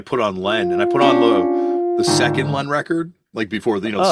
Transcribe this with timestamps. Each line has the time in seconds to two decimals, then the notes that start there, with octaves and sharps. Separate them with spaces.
0.46 F4
1.01 C#4 D4 G4
2.07 D2 G#2 D#3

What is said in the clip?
put on Len and I put on the the second Len record, like before the you know Oh.